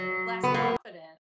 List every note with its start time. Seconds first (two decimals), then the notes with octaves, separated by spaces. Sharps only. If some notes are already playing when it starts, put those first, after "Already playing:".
Already playing: F#3
0.43 B3
0.54 A#3